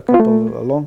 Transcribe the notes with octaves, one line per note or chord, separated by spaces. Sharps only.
B3
F4
A3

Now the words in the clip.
couple a long